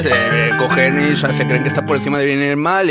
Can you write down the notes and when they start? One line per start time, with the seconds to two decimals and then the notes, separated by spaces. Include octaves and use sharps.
0.11 G3 D#5
0.31 D#3 G#4
0.50 D#3 G4
0.70 F3 G4
0.90 D2
1.09 D2
1.28 D3
1.49 D#3
1.68 G#2
1.88 G#3